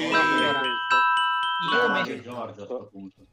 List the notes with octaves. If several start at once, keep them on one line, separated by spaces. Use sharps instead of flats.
B5 E6 G6 E7
G7
F#7
B5 E6 G6 E7
F#7
G7
C#6 F#6 F#7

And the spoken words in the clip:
No, allora, io ho messo George a questo punto.